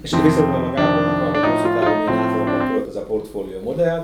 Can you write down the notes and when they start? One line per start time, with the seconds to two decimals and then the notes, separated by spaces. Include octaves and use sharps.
0.13 F2 C3 D#3 C4
0.77 F2 C3 D#3 D4
1.34 D4
1.43 A2 F3 D#4
1.65 F4
1.82 F4
1.86 D#4
2.07 A2 F3 C4
2.47 D4
2.60 C4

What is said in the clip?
És visszatudom a Gábornak arra, hogy hosszú távon milyen átlagokat tölt ez a portfólió modell,